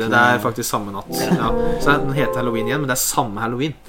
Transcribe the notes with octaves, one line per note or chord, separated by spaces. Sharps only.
C#3 F3 B3 E4 G4
D2 A#3 B4
E2 D#3 G3 C4 G4
B2 A4 C5
G#4 C5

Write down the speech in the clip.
egentlig- Det er faktisk samme natt. Ja. Så Den heter Halloween igjen, men det er samme halloween.